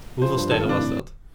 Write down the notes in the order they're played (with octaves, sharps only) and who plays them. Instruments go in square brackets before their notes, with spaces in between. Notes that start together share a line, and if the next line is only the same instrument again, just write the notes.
[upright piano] F3 [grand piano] C5
[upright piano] G2
[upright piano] D#3 [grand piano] A4
[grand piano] F4
[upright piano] C3 [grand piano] D4
[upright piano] A2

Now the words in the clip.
Hoeveel sterren was dat?